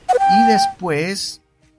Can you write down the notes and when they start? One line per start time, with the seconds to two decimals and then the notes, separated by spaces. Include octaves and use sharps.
0.09 F#5
0.14 B4
0.19 G5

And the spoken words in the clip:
y después